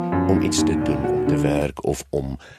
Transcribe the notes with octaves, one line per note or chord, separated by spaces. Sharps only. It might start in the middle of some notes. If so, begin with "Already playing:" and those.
Already playing: F3 B3
F#2
D#2
D#2
A#2
F#4
D3